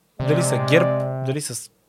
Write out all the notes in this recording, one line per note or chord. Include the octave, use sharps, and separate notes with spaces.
C3 G#3 C4 D5